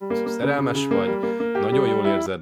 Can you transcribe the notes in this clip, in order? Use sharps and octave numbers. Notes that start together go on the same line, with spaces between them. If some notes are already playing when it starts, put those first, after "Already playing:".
Already playing: G3
A#3
A#3
C#3
C#3
C#3
A#3
G3
A#3
A#3
G4
G3
G3
E4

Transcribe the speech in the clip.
szerelmes vagy, nagyon jól érzed